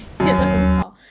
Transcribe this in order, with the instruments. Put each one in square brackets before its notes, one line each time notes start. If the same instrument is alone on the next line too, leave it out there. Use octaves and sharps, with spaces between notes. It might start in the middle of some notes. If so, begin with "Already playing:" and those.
[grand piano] F#2 [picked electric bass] D#3
[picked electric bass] D#2
F#3